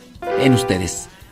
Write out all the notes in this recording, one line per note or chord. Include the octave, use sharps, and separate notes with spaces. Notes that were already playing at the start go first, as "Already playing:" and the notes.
F4 G4 B4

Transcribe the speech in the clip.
en ustedes.